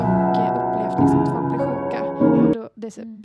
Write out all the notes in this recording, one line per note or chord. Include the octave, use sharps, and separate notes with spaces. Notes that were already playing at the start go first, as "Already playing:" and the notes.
Already playing: C#2 B2 F#3 E5
C#2 C#3 E3
C#5
D#2 C#3 E3 A#3 C#5